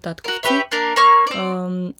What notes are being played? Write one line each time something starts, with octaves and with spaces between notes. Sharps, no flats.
F#4 A#4
G4 B4 C#5 E5
A#3 D4 A#4
A#3 C#5 C#6 F6
C4 D5